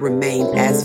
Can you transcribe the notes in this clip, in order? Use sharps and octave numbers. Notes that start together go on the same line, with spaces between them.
G2
F#2 C4 E4
C3 G#3 C5
D3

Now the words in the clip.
remain as